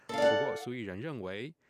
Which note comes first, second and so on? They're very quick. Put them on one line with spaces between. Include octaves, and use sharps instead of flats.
A4 F5 D5 F#5